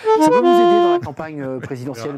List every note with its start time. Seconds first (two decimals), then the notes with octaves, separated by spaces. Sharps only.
0.06 A4
0.18 D#4
0.30 B4
0.42 F4